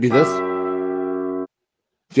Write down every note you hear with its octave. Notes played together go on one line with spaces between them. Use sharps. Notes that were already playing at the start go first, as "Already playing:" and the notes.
F#2 G4 E5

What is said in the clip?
be this? Do